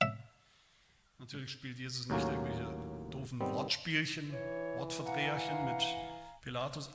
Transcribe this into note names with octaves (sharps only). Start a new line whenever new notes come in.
E5
D#2 A2 F#3 A#3 C#4
D#3 G3 B3 C4
E3 C#5
F5 F#5 G#5 A#5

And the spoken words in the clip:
Natürlich spielt Jesus nicht irgendwelche doofen Wortspielchen, Wortverdreherchen mit Pilatus.